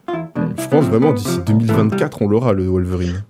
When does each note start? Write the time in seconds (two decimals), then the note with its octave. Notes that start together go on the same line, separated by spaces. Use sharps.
0.08 F4
0.13 E2 E4
0.35 B2 D4
0.58 C2 E4
0.72 B3
0.81 C3 F3 C4
1.02 C2 B3
1.25 C3 F3
1.47 C2
1.69 C3 E3 A3
1.92 C2 G3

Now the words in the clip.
Mm. Je pense vraiment, d'ici 2024, on l'aura, le Wolverine.